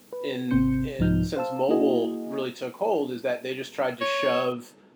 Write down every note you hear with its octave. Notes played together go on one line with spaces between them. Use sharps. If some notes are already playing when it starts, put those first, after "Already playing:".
B4
G#1 C3 C4 C6 G6 C#7
C2 G#2 F3 D#4 F6 G6
C5 F5 A5 E6
A#3 E4 F#4 G#4 D#5 G#5
C#5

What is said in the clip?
in in since mobile really took hold is that they just tried to shove